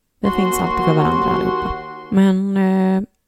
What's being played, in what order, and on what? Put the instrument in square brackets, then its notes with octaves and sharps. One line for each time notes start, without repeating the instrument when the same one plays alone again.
[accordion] D#2 F#4 C6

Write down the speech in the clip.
vi finns alltid för varandra allihopa. Men eh,